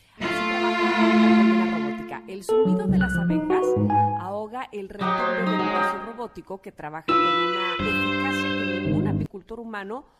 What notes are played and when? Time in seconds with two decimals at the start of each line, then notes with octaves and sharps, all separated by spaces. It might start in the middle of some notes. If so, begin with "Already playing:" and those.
0.19 A3 F4
2.49 A4
2.65 F#3
2.89 C2
3.01 F#6
3.15 F3
3.30 D#4
3.50 F#4
3.62 B4
3.76 G#2
3.90 G#5
5.01 F#3 D#4 G4 D#5
5.20 C5
5.46 D#4 D#5
5.59 F#3 G#3
5.75 C#4 D#5 G5
7.09 F4 B4 E6
7.80 G2 C5
8.85 G#1